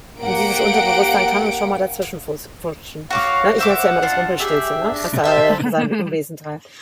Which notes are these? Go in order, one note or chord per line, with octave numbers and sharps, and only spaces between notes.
A#3 G4 F#5 D7
F#4 C#5 F5 D6
C5 E5 F#5 D6
D4 F4
G4 G#4 E5
D4
G4 C5 E5 A5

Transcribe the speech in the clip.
Und dieses Unterbewusstsein kann uns schon mal dazwischen futschen. Ne? Ich nenne es ja immer das Rumpelstilzchen, ne? was da sein Unwesen treibt.